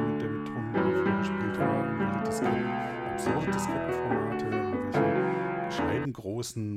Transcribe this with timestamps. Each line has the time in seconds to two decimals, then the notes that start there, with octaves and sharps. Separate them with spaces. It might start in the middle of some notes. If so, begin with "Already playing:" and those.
Already playing: D2 D3
0.74 E3 G3
0.77 F#2
0.85 F#3
0.95 F#3
1.06 G3
1.58 D2 C#3 E3
2.00 G3
2.21 A3
2.41 C#2 B2
3.26 E2 B2 F#3
3.47 G3
3.69 E4
3.88 F#4
4.09 D2 D3 G4
4.31 F#4
4.52 F#4
4.72 B3
4.94 C#2 C#3 E3 A3
5.15 F#3
5.78 E2 D3